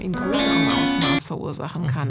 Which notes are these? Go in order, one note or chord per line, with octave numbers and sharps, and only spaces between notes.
B3
C#4
D4
G#3
A3 C#4 F4
B3 C#4 F4
C#4 D4 F4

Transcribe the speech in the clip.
in größerem Ausmaß verursachen kann.